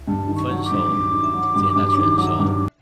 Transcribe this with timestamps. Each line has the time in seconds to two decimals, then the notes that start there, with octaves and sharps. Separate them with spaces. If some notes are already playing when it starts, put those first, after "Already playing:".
0.08 G2 A5
0.29 D#3
0.36 C#6
0.49 F#3
0.64 D6
0.71 G2
0.91 G2
1.13 D#3
1.34 F#3
1.56 G2
1.76 G2
1.98 D#3
2.18 F#3
2.39 G2